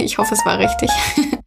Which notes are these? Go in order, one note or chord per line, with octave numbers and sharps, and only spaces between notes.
A5
A#5
F5
G#5